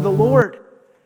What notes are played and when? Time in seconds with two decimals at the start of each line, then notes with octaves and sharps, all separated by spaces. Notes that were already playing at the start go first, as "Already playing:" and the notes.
Already playing: D3
0.18 D3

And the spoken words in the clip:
the Lord.